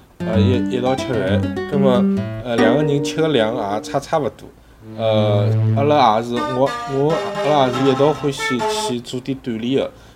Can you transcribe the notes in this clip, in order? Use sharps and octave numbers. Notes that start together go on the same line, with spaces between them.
F3
G2
D4
G5
E4
C3
G2
C#4
F#4
G3
G3
A2
B3 D4 G4 A#4 A#6
A2
D4
A#3
G3
G3
B2
A4
G#3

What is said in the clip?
呃一一道吃饭，葛末呃两个人吃个量也差差勿多，呃阿拉也是我我阿拉也是一道欢喜去做点锻炼的，